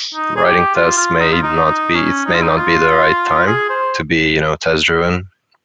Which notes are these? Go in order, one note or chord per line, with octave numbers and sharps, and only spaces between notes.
D#4
G#4
G4
F4
F4
D#4
F4
D#4
D#4
C#4
D#4
F4
D#4
F4
G#4
C5